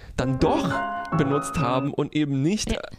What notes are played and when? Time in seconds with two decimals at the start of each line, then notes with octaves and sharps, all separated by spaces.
0.20 C4
0.40 G#3 C#4 G4
0.70 F5 A#5 C6 F#6
1.12 A1 E3 C#6 E6
1.31 D#6
1.56 C#3 D#6 E7